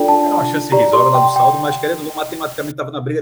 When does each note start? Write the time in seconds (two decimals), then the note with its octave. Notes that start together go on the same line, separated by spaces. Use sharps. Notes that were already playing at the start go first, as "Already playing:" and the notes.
Already playing: D4 F4 A4 D5 G5
0.08 A5
0.72 G4 D5 A#5
0.93 C6
1.14 G5
1.36 G5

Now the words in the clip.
era uma chance irrisória lá do saldo, mas querendo ou não, matematicamente estava na briga